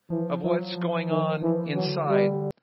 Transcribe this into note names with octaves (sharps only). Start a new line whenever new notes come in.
E3 F3
F3 F#3
F3
D#3
E3 F3
E3
F#3
D3
G3